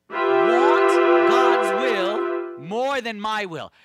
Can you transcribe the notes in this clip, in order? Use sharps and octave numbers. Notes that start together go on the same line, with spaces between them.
F4 G4 B4 E5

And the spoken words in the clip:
want God's will more than my will.